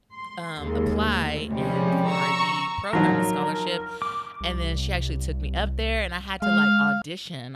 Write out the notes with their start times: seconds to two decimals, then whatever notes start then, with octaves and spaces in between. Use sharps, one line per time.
0.14 C6
0.60 D#2 G#3
1.05 D2
1.52 C3 F3 G3 G#3 C#4
2.07 A#5 C#6 E6
2.93 F3 F#3 D#4 A#4
4.02 D6
4.41 C2
6.42 G#3 F5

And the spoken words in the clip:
um, apply and for the program, the scholarship. And then she actually took me up there, and I had to like audition.